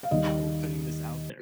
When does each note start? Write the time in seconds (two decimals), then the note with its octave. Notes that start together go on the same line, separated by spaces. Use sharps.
0.03 F5
0.11 D#2 D#3 G3 D#5